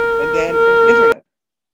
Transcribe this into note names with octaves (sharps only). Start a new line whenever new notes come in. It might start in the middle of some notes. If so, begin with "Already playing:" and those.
Already playing: A#4
A#4